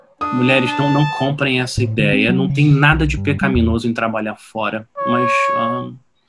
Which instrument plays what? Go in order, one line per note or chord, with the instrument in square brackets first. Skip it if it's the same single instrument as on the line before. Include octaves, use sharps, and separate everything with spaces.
[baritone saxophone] D4 [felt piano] D#6
[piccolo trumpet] A5
[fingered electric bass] A2
D3
C4
F#3
C#3
D3
B1
G2
G3
E2
[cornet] C#5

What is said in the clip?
mulheres não não comprem essa ideia. Não tem nada de pecaminoso em trabalhar fora, mas